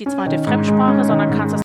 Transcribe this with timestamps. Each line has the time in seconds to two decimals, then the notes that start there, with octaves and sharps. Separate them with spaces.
0.06 C#4
0.26 D#3
0.47 G#2
0.68 G#3
0.88 C#4
1.08 D#3
1.29 G#2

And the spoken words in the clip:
die zweite Fremdsprache, sondern kannst das